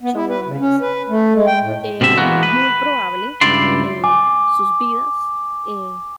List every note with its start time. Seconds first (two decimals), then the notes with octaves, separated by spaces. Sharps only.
0.01 B3
0.15 E4
0.30 B4
0.47 C#3
0.60 C#4
0.81 B4
1.09 A3
1.34 G#3
1.47 G5
1.62 A2
2.01 B2 D3 C4 E5
2.17 E3 G#3 A#3 B3 F#4
2.43 B4
3.41 C#2 G2 E4 D5 C6
4.04 G#5 D6